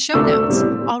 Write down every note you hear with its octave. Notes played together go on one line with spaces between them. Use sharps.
D2 C3 A3 D4 E6
A2 G3 C4